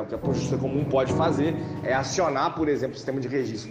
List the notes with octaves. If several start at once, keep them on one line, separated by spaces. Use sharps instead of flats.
F1 F2 D3 F3 B3
G#2 D#3 F#3 D4